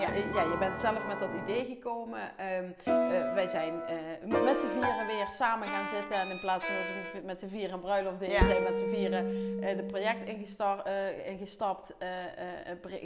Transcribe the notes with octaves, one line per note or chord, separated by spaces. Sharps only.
D#1 D2 B4 A#6
C#3 G3 A3 C6 C#6 E6
A#2
B3 E4 E5
D#4 F4 A#4 C5 D5
G5 A5 B5 G#6
D4
D#6
E4 B4
G3 A#4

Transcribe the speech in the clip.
Ja. Ja je bent zelf met dat idee gekomen. Ehm, eh, wij zijn met z'n vieren weer samen gaan zitten. En in plaats van dat we met z'n vieren een bruiloft deden, Ja. zijn met z'n vieren de project ingestar, eh, ingestapt, eh,